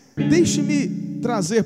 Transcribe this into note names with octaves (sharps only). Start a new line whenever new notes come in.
D3 F3 G#3 C#4 D4